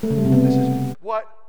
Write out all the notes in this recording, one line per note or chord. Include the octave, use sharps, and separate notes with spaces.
A3
C#3
G3
C3
B3